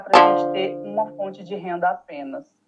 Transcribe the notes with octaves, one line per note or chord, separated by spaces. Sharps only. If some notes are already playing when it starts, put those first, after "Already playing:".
D3 F3 A5